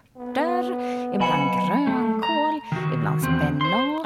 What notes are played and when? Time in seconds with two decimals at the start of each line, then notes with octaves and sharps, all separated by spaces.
0.17 B3
1.20 F#3 D#5 G#5 B5 C#7
1.87 A3
2.23 A#5
2.72 D#3 F#4
3.23 E2 C4
3.61 C5 C6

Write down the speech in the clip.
ärtor, ibland grönkål, ibland spenat.